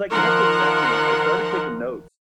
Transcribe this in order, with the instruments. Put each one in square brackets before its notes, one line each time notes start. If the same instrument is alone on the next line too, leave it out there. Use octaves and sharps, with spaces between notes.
[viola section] D#3 F3 A#4 F#5 A#5 C6